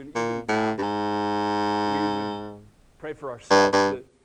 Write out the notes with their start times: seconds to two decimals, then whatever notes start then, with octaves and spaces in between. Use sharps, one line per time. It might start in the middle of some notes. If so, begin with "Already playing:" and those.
0.16 A#2
0.49 A2
0.78 G2
0.83 G#2
3.51 G2
3.73 G2